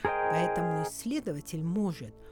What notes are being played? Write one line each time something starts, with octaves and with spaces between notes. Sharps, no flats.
G#4 A#4 C5 D#5 G5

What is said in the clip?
поэтому исследователь может